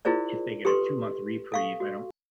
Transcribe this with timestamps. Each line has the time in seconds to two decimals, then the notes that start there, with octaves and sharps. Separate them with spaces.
0.05 E4 F4 G#4 A#4 C5 D5
0.65 G4 A4 B4 C6 C#6
1.52 A4 F5 C#6
1.80 F#4